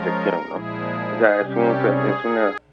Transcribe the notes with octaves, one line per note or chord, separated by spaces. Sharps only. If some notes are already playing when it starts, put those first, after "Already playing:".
Already playing: F3 G#3 C#4 F4 A#4
A#2 F3 G#3 E4 G#4
C3 G3 C#4 G4
G#4